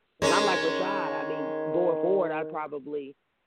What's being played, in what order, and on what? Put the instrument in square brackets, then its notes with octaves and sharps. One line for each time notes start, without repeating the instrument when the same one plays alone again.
[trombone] D#3 [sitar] G#3 C#4 [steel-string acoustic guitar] A#4